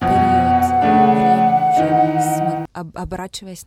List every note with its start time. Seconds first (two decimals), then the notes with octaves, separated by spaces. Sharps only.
0.01 F2 B2 F#5
0.82 C#3 A3 D4
1.77 D#3 E3 D#4